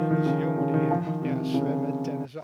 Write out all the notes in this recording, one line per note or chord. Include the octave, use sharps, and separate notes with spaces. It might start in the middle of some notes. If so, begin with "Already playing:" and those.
Already playing: D#3 F3
D#3
C#3
C#3
D#3
F3
D#3
C3
C3
C#3